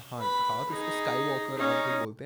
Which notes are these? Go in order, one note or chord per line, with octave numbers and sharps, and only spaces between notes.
B4 B5
D#4 G#4
C#4 D#4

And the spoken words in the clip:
हाथ हाथ उसको sky walker arm कुछ बोलते